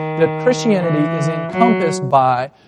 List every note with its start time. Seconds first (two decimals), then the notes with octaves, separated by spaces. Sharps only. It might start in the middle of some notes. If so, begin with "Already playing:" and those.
Already playing: D#3
0.79 E3
1.52 F#3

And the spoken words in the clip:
that Christianity is encompassed by